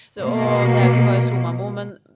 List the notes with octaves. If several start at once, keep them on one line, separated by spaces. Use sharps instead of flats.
B2 A#3